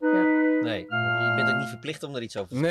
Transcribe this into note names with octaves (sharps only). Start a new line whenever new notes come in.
D#4 B4
A#2 A3 F5 F6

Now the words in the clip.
Ja. Nee, je bent ook niet verplicht om er iets over te Nee.